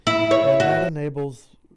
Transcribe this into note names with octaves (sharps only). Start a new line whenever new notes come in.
E4
C#5
F#4